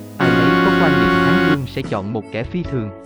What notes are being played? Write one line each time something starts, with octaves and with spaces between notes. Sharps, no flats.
F3 C#4 F#4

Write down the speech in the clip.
ai nấy có quan niệm Hán Vương sẽ chọn một kẻ phi thường,